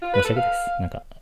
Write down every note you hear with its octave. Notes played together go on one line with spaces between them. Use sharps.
F4
B4
A4
F5